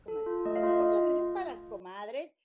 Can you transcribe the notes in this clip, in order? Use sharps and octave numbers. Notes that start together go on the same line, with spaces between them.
A4
F4
A3 D#5
F5
F4 D#5
F4